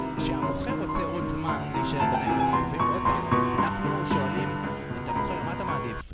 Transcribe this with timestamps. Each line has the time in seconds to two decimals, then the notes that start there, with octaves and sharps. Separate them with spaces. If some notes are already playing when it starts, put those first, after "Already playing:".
Already playing: C2 C3 D#3 A#5 B5
0.17 C3 D#3
0.42 F#2 C6
0.69 D#3 C6
0.89 C6
0.95 F#2 C#6
1.21 D#3
1.48 D2 C6
1.74 C3 E3 A#5
2.00 D2 A5
2.14 G5
2.26 C3 E3 G#5
2.40 G#5
2.53 E2 C6
2.80 B2 C#6
3.05 E2 C6
3.31 B2 C#6
3.58 G2 C6
3.84 D3
4.10 G2 B5
4.37 D3
4.63 C#2
4.90 B2
5.08 A#5
5.15 C#2 B5
5.43 B2
5.68 C#2 C#6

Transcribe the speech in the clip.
שהמוכר רוצה עוד זמן להישאר בנכס. לפעמים עוד פעם, אנחנו שואלים את המוכר, מה אתה מעדיף?